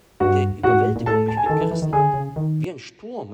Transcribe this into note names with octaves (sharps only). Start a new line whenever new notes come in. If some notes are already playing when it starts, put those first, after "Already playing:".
G2 F#4 F#5
A2 F#4 F#5
G#2
A2
A#2
A2 A4 A5
A5
G#5
D#3 A4 A5
E3
E3
D#3
D3 G#4 G#5
C#3
D#3